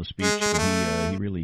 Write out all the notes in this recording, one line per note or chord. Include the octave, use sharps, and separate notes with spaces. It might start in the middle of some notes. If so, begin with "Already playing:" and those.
G#3
G#3
G#3
A3